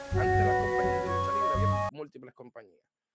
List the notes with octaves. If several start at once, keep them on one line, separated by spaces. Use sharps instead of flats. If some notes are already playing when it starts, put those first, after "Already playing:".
Already playing: C#4
G#2 F#4
G#2
G2
B4
F2
C#4
F2
F#2 C#6
D#5
G2
G#5